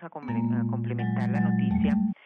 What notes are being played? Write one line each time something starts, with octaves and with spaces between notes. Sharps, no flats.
B3
A#2 G#3 A#3
F#3 G#3
F#3 G#3
E2 G3 A3
E2